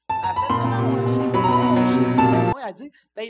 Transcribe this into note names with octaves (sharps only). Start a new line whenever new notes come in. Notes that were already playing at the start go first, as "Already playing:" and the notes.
A5
A#5
B5
A#2 C6
A#2
C3
C3
B2
B2
F#3 B5
A#5
B2 B5
B2
F#3
C3
C3
A#2 A5
F3